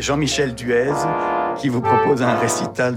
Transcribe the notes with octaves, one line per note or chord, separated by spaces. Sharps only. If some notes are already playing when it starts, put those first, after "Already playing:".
G#3 A#3 B3 D4 E4 F4
G4 A4
G2 C#3 A3 B3 D#4 F4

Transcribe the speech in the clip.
Jean-Michel Duez qui vous propose un récital